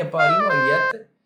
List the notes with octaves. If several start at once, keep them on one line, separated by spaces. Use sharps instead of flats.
F5
E5
D5
C5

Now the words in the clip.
el padrino a guiarte